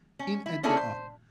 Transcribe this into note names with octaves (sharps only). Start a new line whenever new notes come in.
C#4
E4
A#3 C#4 D4 E4 G#4 A4
C5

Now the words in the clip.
این ادعا